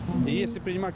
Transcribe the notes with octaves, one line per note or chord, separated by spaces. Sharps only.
F3
B3
C3
A#3